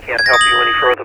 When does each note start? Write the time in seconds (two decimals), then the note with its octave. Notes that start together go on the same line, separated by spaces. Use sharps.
0.19 G#6
0.26 A#6
0.33 D#6
0.41 F#7